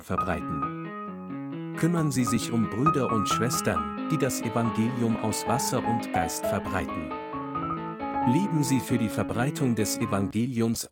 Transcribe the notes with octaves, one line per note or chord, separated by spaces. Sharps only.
F#2 D#6
C#3
E3 D#6
G#3
F#2
C#3
E3
G#3
F#2 C#6
C#3
D#6
E3
G#3
F#2 D#6
C#3 C#6
E3 E6
G#3 D#6
G#3 D#6
C4
D#4
A4
G#3 C#6
C4
D#4
A4
G#5
G#3 A5
C4
G#5
D#4
F#5
A4
G#3 E5
C4 C6
D#4 C#6
A4 D#6
C#3 C#6
E3 D#6
E6
D#6
A3 A5
C#4 G#5
G#5
C#3 A5
E3
A3
C#4
C#3
E3
A3
C#4
C#3 C6